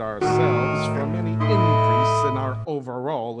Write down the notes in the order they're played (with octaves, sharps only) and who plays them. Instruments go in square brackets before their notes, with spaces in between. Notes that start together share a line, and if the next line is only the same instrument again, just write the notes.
[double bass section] A2 [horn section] D#3 [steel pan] F#4
[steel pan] D#4 B5 C6 [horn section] E4 A4 D#5